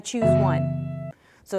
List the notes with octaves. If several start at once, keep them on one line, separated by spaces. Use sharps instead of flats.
F#2 C#3 E3 B3 F#4 E5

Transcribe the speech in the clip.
choose one. So